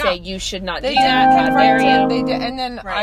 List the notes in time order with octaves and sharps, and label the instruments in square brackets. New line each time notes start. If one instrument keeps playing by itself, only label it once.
[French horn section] D#3 A#3 C4 [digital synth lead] G5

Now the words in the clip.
say Yeah. you should not they do that. How dare it. you? They did, and then Right.